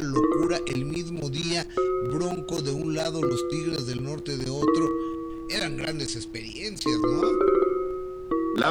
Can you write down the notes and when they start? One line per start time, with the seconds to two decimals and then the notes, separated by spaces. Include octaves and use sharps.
0.16 D#4
0.24 E4
0.32 F4
1.77 F#4
3.23 F4
4.62 D#4
4.68 E4
6.86 D#4
7.04 F4
7.23 F#4
7.41 G4
7.48 F#4
7.55 F4
7.62 F#4
8.31 E4